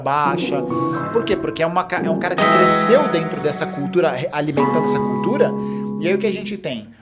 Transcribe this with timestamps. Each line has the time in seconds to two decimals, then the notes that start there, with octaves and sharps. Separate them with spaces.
0.25 D#3 F3 F#3
0.41 A#3 B3 C#4 F4 F#4
0.70 C#3 E3 D4 C#6
0.93 C6 E6 G6
1.20 E4 E5
1.97 D#3 F3 G3 A3 A#3 C#4
2.38 E3 F#3 G#3 D#5 E5 G5
4.57 C#2 B2 G#4 B5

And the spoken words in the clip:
baixa. Por quê? Porque é, uma, é um cara que cresceu dentro dessa cultura, alimentando essa cultura. E aí o que a gente tem?